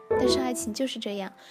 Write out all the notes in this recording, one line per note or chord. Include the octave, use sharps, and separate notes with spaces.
A4
B4
F#4
E4